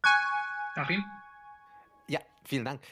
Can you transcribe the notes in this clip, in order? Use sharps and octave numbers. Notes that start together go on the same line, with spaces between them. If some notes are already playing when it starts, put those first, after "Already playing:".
G#5 C#6 F#6 G#6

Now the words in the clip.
Achim? Vielen Dank.